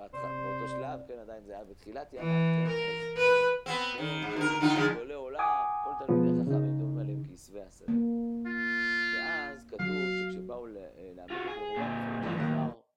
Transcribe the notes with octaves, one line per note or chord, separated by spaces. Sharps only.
C3 C5 D5
E3
A#4
B4
B3 C4
D#3
G#2
D3 A#4
D3 D#4 F4
D3 F3 G#3
F#5 G#5 D6 D#6
B2 F3 G#3 B3
C#3 D#4
A#3
F4
F#3 F5
F4 F#4
G#4
A#2 C4
G2 E3 F3 A3 A4
D#2 A2 F#3 A#3